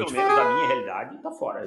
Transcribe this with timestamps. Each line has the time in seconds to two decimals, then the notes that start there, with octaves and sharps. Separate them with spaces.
0.17 G4
0.29 G#4
0.40 B4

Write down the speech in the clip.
Eu, pelo menos da minha realidade, tá fora.